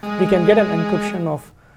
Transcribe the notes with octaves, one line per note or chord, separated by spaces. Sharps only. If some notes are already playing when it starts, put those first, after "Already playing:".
G#3